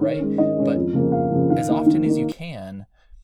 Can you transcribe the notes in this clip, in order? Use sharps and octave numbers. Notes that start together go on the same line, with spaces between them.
D#3 C#5
G#3 C#4
D#3 D#5
G#3 C#4
F2
C#3 F3 A#3
F2 F5
C#3 F3 A#3
D#3 F5
A#3 D#4
D#3
A#3 D#4